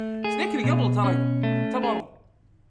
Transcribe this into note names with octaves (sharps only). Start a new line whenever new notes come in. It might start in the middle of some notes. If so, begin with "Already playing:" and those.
Already playing: A3
G#4
B2
C#4
A3
G#4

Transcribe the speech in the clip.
Snake اللي قبل ترى يعتبر